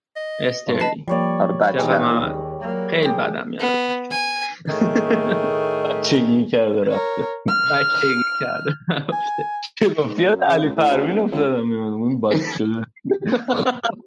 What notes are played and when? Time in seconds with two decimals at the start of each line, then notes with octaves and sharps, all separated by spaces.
0.16 D#5
0.80 B4 D#5 A5 C7
1.08 F3 G3 A#3 C#5 D5
1.79 E3 D#4 G4 G#4
2.18 D#2
2.61 F#3 A#3
3.03 G#3 G4
3.59 B3
4.11 G#5
4.69 A2 D#3 A3 G#4
6.90 A#4 C#5
7.48 F6
9.12 G#5
10.05 G#2
10.19 A#2
10.33 F#2
10.47 C#3
10.63 C#2
10.76 A2
10.90 D2
11.05 D#1
11.32 C#2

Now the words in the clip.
استرلینگ. آره بچه. خیلی بدم میاد ازش چون. بچگی کرده رفته. بچگی کرده رفته. چه گفتی؟ علی پروین افتادم میاد اون باز شده.